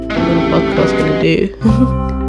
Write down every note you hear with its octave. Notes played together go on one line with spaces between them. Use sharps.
G#3
F2 C#3 E3 A3
G3
C#3 F#3 G#3 B3